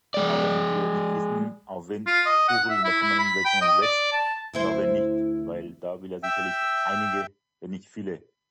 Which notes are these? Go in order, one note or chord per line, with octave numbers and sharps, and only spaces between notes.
G#3 D5
F4
D#5
F#5
E5
E4
E4
B5
G5
D#5
D5
A5
D2 E4 C5
E5 G5 E6